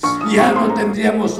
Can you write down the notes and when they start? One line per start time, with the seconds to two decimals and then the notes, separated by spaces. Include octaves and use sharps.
0.03 A#1 C#6
0.21 D#6
0.38 G#2 F#3 C4 C#6
0.56 C6
0.69 A#5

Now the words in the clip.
Ya no tendríamos